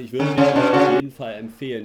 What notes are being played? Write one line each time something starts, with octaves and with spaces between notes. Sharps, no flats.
D3 C#4
C#3 C#4
B2 D4
C#3 F#4